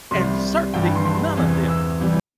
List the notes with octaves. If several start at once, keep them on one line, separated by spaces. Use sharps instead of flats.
C2 C3 G3 C6
G2 E3 G3 G5
A5
C6
C6
E2 C3 E3
E6
C3 E3 G3